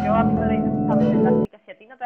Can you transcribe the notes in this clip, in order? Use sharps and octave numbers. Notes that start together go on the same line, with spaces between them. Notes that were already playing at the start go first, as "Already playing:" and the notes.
Already playing: E1 F#5
D2
E1 E5
D3
A3 D5
B4
F#3 A4
B4